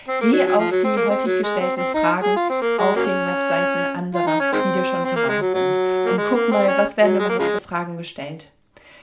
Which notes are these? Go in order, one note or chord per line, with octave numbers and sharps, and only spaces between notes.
C4
A#3
F#3
F#3
F3
F#3
C4
A#3
C4
F#3
G#3
C4
C4
D#4
G#4
F4
C4
A#3
G#3
F#3 A#3 C#4
F4
D#4
C#4
D#3 G#3 C4
C4
A#3
G#3
F#3
F#3
A#3
G#3
A#3
C4
C#4
F#3
G#3
A#3
C#3 F3 G#3